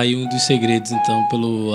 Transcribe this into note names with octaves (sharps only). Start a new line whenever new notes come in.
F#5
G#5